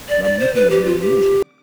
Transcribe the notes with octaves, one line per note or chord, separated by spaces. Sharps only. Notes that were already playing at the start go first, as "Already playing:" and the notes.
D5
D5
C5
B4
G4
F4
G4